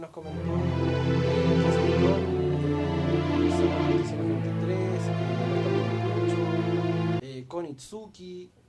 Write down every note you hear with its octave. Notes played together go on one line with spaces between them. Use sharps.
F2 C3 E3 G5
B4
A4
G4
F4
F2 D3 E4
D4
E4
F4
A2 E3
F4
G4
A2 E3 F4